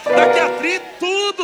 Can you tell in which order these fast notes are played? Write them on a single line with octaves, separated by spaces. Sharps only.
D5 B4 F5 F#4 A#4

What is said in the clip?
Daqui a 30, tudo.